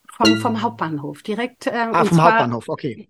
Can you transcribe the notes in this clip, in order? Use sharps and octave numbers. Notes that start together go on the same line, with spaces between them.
A2 F6 B6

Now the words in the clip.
Vom, vom Hauptbahnhof, direkt. Äh, ah, vom zwar, Hauptbahnhof, okay.